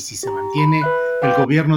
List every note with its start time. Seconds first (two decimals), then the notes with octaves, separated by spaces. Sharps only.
0.23 G4 A#5
0.58 B5
0.82 B4 E5 F#6
1.22 B4 F5 G5 C6 D6 G6